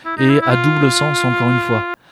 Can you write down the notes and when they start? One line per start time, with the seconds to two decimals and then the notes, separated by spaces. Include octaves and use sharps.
0.05 E4
0.17 D#4
0.29 E4
0.41 E4
0.51 F4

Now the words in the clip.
Et à double sens, encore une fois.